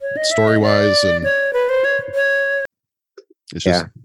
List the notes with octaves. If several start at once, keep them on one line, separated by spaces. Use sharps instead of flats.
C#5
D#5
E5
D#5
D5
C#5
B4
C5
C#5
C#5